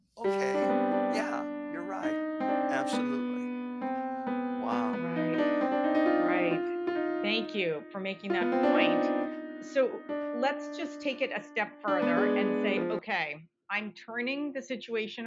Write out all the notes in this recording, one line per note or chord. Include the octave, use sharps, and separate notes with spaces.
G3
D4
C4
B3
D4
D4
D#4
C4
D4
B3
C4
B3
B3
B3
D#4
D#4
D4
C4
D4
D#4
D#4
F4
F4
F4
D#4
F4
B3
C4
D4
D#4
D4
D4
B3
G#3
F3